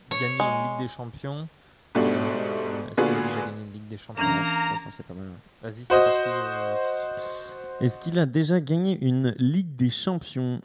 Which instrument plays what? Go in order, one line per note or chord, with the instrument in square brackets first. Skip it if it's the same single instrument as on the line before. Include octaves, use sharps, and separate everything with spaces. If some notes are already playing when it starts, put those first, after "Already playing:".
[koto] C#5
[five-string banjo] G#3
[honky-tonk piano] G#2 B2 G3 A3 D4 F#4
A#2 D3 B3 F4 F#4 G#4
[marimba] E3 C#4 D4 [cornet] A#3 [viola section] A#5
[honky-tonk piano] F#4 C5 D#5